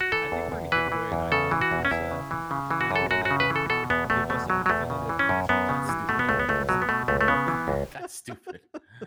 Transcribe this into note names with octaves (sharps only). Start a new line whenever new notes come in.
F#4
E3 A4
E2
E2
E3 B4
E3
E2
C#3 A4
E3
F#4
E2
C#4
E2 E4
C#3
E3
C#3
E3
F#4
F#2 A4
F#2 F#4
F#4
C#3
B4
E3
A4
B2 A4
E2 B3
E2 A3
B2 A3
B2 F#3
F#3
E2 A3
C#3
E3
C#4
F#2
F#2 B3
C#3
E3
B2 A3
B3
C#2 A3
B3
C#2 A3
B2 F#3
B3
B2 A3
C#2 A3
A3
C#3 B3
E3
C#2